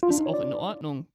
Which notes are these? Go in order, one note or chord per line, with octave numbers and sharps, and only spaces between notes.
F4
D4
D#4
C#5
D5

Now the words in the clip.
ist auch in Ordnung,